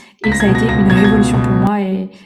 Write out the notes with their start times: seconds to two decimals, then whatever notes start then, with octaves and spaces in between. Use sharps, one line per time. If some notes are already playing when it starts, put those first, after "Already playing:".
0.24 C#2 B6
0.32 A#6
0.40 G#6
0.47 B2
0.55 A#6
0.68 C#2 A#6
0.90 B2 G#6
0.97 A#6
1.04 G#6
1.12 C#2
1.33 B2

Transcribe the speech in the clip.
Et ça a été une révolution pour moi et,